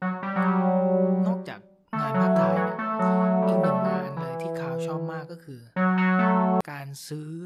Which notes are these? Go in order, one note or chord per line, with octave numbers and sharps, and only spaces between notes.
F#3
G3
F#3
G3
A3
F#3
E3
F#3
A3
F#3
F#3
G3
A3
F#3
E3
F#3
F#3
A3